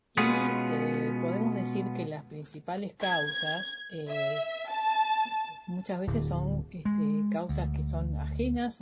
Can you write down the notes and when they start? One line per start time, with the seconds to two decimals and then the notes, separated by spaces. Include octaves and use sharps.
0.17 B2 G#3 B3 C#4 F4 G#4
3.03 G#6
4.10 E5
4.70 A5
6.07 D1
6.85 G#3
7.49 D2